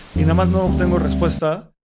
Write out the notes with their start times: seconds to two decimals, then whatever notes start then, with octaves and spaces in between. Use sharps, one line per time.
0.16 F2
0.66 D2 G3 B3 C4